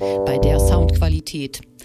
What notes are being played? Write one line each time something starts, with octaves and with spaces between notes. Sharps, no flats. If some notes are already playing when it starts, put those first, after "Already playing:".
G2
A1 A3
E2